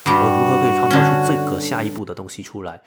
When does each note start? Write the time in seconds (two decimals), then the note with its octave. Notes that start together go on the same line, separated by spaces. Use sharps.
0.06 G2 G3 F#4
0.90 D3 C#4